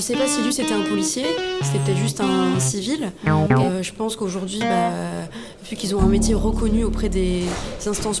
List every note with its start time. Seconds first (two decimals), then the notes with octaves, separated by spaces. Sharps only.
0.15 D4
0.62 D#4
1.24 B4
1.37 F#4
1.61 C#3
2.22 C4
2.55 C3
3.26 F#2 D#3
3.50 C3 B3 G#4 G5
4.61 A#3
5.99 D1 D2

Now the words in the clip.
sais pas si lui c'était un policier, c'était peut-être juste un civil. Mm. Euh, je pense qu'aujourd'hui, bah, vu qu'ils ont un métier reconnu auprès des instances